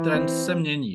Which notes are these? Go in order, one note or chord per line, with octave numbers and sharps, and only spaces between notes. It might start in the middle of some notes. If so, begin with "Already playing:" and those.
Already playing: E3
C4